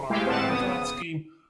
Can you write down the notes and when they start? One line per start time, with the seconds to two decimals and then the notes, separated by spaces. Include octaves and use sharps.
0.10 G#3 A3 E4 G4 F5 G5
0.26 A2 C4 B4 F#5 A5 E7
0.50 C#3 B3 D#6
0.81 D#6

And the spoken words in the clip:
are applying for that scheme?